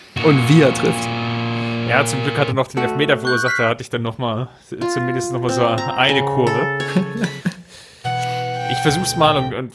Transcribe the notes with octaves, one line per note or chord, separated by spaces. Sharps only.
A#2 F#4
A3 F#4
C#6 F#6 G6
F6 B6 C7
F4
C4
A#5
C#3
A4
C#5
B5
B2 E3 B3 F#5
G5
D2 G#3 A4
A#1 G5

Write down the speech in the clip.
Und wie er trifft. Ja, zum Glück hat er noch den Elfmeter verursacht. Da hatte ich dann noch mal, zumindest noch mal so eine Kurve. ich versuch's mal und, und